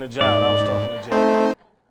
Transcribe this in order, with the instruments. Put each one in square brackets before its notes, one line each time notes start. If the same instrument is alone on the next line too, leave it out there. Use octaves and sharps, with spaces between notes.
[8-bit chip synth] G#2 [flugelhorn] D#4 [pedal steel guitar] D5
[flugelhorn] A3 [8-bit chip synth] C4 D#4 C5